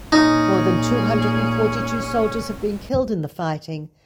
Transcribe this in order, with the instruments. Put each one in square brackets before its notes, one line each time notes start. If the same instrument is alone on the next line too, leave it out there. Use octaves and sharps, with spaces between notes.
[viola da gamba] A#2 G#4 [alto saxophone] C#4 [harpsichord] D#4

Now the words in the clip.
More than 242 soldiers have been killed in the fighting,